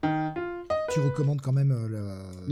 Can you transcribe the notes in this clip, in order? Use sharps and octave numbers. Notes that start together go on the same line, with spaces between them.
D#3
F4
D#5
B4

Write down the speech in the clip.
tu recommandes quand même euh, le.